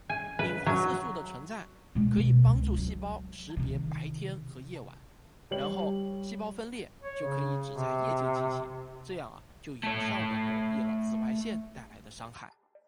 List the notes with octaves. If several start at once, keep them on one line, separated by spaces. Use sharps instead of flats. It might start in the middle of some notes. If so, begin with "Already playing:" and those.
G#5
B4
F#3
A#2 G#3
B2
C#2
F#3
C3 D#3
G3 C#5 F#7
C#5
C#3
C3
A3 C#5